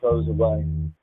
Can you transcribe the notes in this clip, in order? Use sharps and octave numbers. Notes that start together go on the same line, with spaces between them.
E2 D#3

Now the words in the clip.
goes away.